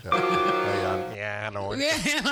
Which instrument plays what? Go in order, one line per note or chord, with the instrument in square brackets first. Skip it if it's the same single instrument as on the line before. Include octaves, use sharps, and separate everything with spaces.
[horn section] D#3 F3 F#3 [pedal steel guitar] D6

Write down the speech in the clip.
Ja. Hi Jan. Ja, no.